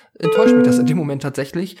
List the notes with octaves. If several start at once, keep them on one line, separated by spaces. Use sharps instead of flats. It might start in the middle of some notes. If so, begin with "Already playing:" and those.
A4
B4
B3